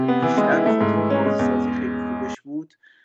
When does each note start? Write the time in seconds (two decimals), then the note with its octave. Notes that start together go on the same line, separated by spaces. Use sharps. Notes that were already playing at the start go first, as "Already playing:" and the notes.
Already playing: C3
0.08 B3
0.22 E3
0.37 G#3
0.52 E4
0.66 A3
0.81 G#2
0.95 E3
1.10 C#4
1.26 G#3
1.39 E2